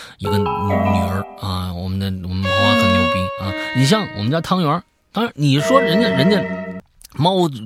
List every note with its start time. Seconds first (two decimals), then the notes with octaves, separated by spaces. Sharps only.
0.25 G#4 A5
0.46 G5 G#5 B5 E6
0.69 G#3 G4 D5 D#5 F5
0.85 F#5 B5 E7
2.45 C#5
3.46 D#4
5.57 F#2 G3 A#4 E5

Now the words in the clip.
一个女儿啊。我们的我们花花很牛逼啊。你像我们家汤圆，当然你说人家人家猫